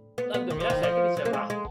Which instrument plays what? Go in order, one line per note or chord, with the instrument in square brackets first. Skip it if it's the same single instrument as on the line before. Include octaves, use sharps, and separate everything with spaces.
[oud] B3
B3
D#3
F3
D#3
F3
F#3
A#3
G#3
G#3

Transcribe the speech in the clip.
dal 2007 dice va,